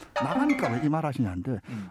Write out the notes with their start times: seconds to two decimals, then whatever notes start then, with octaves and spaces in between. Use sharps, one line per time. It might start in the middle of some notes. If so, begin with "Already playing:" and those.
0.16 D5 F#5 G#5 A#5 D#6 F6
0.31 C4 D5
0.49 C#6 D#6 C7 C#7
0.63 F5 G5 E6 G#6 B6 C#7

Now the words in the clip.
나가니까 왜 이 말 하시냐는데 음.